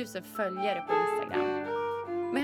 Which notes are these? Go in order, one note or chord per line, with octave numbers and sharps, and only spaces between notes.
G5
G#4 A4
D4 F#4
A#4
F4